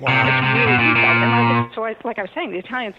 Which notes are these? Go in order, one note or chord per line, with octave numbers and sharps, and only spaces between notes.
C3
C3
C3
C3
B2
A#2
A#2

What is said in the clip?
Wow. It's, it's really detailed, and like it's so I, like I was saying, the Italians